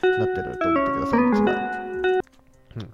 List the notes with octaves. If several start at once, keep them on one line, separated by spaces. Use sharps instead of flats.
F#4
E4
C#4
A#3
B3
G#3
F#4
F#4